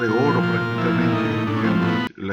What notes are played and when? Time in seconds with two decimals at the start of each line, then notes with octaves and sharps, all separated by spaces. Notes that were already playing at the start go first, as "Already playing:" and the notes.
Already playing: F4
0.08 A#2
0.25 F3
0.43 A#2 F4
0.61 A#2
0.78 F3 E4
0.95 A#2
1.00 E4
1.12 A2 D#4
1.30 A2
1.47 A2 D4
1.56 C#4
1.64 F3 C4
1.82 A2 B3